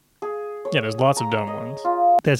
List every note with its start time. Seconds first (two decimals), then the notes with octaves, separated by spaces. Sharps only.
0.22 G#4
0.65 C#5
0.98 G#5
1.16 A#5
1.47 D#5
1.84 F4